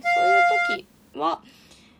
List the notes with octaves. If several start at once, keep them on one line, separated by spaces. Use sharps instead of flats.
F5